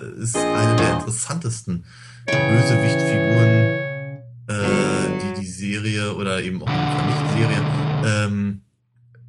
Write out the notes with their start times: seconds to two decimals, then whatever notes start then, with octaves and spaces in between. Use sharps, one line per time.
0.35 A#1 F3 C4 G#4 C5 D#5 G#5
0.78 E2
2.28 C#3 E3 C#5 G5
4.61 G1 F#3
6.67 B1 D3